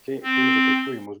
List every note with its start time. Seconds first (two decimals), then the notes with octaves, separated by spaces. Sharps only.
0.23 C4